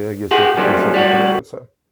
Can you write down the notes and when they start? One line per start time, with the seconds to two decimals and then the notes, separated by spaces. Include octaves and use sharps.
0.31 G4 G#4 F#5
0.57 F#2 C#3 F#3 G3 C4
0.94 G3 F#4